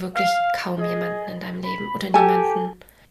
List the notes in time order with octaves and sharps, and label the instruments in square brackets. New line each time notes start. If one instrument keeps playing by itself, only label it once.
[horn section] F5
G#4 D#5
B5
[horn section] G4 [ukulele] A4 G#5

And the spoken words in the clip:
wirklich kaum jemanden in deinem Leben oder niemanden.